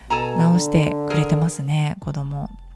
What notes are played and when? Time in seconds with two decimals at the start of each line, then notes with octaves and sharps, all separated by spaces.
0.10 B2 A4 G#5 A#5
0.53 D3
1.10 G#4 A#4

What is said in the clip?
治してくれてますね子供。